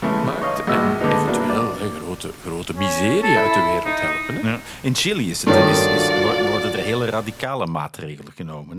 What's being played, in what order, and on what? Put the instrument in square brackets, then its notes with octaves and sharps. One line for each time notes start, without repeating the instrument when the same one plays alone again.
[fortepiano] C#3 E3 G#3 A3
D#4 C#5 D#5 F5
A#1 B2 G#3 D#5 E5 E6
D3 G#3 B3 D#4
F#3 A#3 B3 D4 E4
D5
[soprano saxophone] C#4
A4
E4
D#4
[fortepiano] G2 D#3 F3 [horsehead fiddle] F4 F#4 [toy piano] A4 C#5 [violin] D5